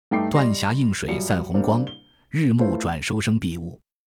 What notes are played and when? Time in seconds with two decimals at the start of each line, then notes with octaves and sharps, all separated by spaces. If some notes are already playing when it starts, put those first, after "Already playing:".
0.11 G2 A3 D#4 G5 D6 C7
0.34 G3 D5 D#5 C6 A#6
1.08 F#2 G3 F4 C#7
1.54 G3 A#3 C4 D4
1.87 G7
2.59 A3 E4 F4 B4 C5